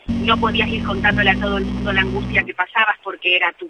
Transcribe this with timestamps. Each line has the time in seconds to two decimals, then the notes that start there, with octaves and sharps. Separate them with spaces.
0.08 D1 F#2 A#3
1.11 B1 B2 G3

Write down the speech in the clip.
no podías ir contándole a todo el mundo la angustia que pasabas porque era tu